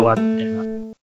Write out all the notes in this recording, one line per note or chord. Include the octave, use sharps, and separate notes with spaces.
A3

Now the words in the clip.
終わって終わる